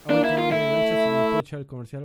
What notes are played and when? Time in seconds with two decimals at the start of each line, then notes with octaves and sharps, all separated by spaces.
0.10 A#3 D4
0.24 E4
0.38 F4
0.52 A3 E4